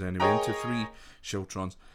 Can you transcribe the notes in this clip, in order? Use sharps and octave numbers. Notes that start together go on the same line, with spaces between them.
G#4 A#4 C#5 D#5 G5 A#5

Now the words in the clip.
anyway, into three schiltrons.